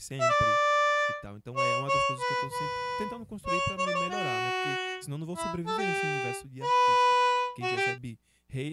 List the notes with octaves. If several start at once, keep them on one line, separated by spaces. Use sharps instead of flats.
E5
D5
C#5
C#5
B4
B4
C#5
C#5
D5
C#5
F#4
E4
A4
G4
B4
F#4
G4